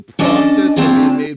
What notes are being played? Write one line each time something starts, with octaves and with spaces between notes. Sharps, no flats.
C#4 D4 A4 D5 D#5
A3 C4 D4 F4 G#4